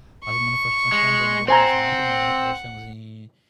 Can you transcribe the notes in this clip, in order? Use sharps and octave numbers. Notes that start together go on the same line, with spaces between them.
C#6
G#3
C4 C5 F#5 G#5 A#5